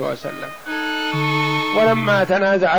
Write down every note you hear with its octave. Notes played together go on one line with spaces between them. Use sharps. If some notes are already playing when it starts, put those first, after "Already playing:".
D#5
D#4 A4 F#6 G#6
D3 C#6
C3